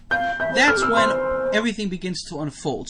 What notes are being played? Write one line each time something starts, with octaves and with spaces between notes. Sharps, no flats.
F5 G6
E5 G6
C5
A4 F6
G4
E6
A#4
C5 C6